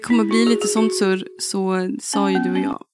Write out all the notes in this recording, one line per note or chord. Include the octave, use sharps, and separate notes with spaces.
E4
F#4
G#4
G#4
F#4
C#4
B3
C#4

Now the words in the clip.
kommer bli lite sånt surr så sa ju du och jag